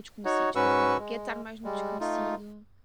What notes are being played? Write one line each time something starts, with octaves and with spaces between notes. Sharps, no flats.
D#4 F#4 C#5
G#2 C#4 F#4 B4 C#6 E6
G#3
G3 G#3
A3 D#4 F4